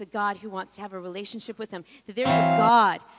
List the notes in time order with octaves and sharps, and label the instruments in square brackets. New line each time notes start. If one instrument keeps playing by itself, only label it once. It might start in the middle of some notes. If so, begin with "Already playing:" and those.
[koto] E3 F#3 C4 [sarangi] F5